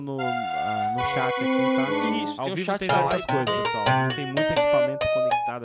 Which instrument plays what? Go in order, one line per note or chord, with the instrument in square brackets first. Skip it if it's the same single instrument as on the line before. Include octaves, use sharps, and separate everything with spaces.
[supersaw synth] F5 [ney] F#5
[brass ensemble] C#3 [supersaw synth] B4 C#6 C7
[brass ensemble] C4
[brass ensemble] G#2 [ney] D4
[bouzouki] C#3
E5
C3
G#3
A#4
C3
F#4
D#4
D4
D#5
G#5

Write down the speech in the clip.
no, uh, no, chat aqui, tá? Isso, Ao tem vivo tem dessas coisas, também. pessoal. A gente tem muito equipamento conectado